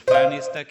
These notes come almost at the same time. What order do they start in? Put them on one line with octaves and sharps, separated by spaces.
C5 D#5 F5